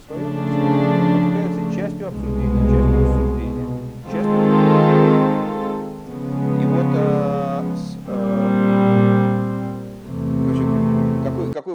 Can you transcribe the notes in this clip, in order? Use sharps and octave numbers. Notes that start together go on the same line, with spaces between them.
C#3 F3 A3 D4
C2 B2 G#3
D#3 G#3 C4 F4 A4
C#3 F3 G#3 B3
A#2 G3 C4
E2 C3 E3 A3